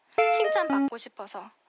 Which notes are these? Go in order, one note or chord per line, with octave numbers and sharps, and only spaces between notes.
A4 F5 D7 E7
D#5
C#4